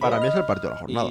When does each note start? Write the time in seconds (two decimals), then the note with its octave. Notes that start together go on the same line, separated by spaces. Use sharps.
0.01 B5
0.12 D#5
0.22 F6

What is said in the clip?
Para mí es el partido de la jornada.